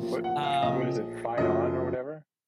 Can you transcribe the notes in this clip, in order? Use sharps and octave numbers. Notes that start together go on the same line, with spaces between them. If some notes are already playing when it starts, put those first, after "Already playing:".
Already playing: A1 A2 F3 A#3
F#5
F5
A#1 A2 A3 D#5
F#1 F#2 C#3 F3 A3 D#5